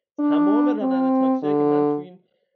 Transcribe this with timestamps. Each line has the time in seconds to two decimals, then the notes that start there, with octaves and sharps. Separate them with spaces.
0.19 D4
0.81 C4
1.43 D3